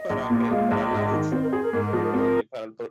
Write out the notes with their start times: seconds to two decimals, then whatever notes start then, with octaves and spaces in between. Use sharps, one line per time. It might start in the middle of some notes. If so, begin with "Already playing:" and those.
Already playing: D#5
0.10 A#1
0.30 A#2
0.50 G#3 F5
0.71 A#1
0.82 C5
0.91 G#2 D#5
1.12 D#3
1.32 C4 C5
1.43 A#4
1.48 D#5
1.52 G#4 C5
1.62 A#4
1.73 G#2 A#4
1.83 A#4
1.93 F3 D#5
2.03 A#4
2.14 C4 A#4